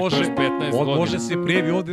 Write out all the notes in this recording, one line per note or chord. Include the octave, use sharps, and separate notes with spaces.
B2 A#3 C#4
C#4 F4
B2
A#2
F3
B2 B3 D#4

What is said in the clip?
može, to još 15 on godina. može se prijevi ovde